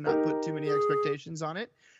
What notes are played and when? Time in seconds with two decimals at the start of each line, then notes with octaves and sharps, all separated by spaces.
0.07 D#4 G4 A#4
0.65 G#4